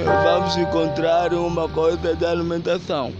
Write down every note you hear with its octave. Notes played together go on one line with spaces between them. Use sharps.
G4 A#4 D5 A#5